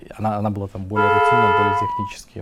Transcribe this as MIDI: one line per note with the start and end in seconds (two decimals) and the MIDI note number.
0.96 1.80 68
0.96 1.80 69
0.96 1.80 77
0.96 2.04 83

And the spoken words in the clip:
она, она была там более рутинная, более техническая,